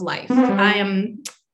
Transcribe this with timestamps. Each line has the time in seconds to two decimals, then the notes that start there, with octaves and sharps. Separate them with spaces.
0.30 B3
0.36 C4
0.42 B3
0.49 G3